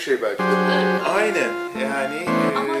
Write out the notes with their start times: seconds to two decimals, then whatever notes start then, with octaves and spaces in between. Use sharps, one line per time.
0.39 F#3 D4 G4 G#4 C5
1.01 F6
1.16 F4
1.75 A3
1.96 F5
2.27 E3 A3 B3 C#4 D4 C5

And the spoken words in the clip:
şey belki de bu. Öyle. Aynen yani e, Ama